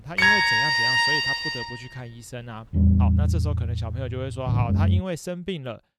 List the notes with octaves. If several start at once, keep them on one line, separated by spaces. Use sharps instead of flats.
A#5 G#6 C#7
A1 E2 G3 D4
D1 A1 C#3
F#2 C#3 G#3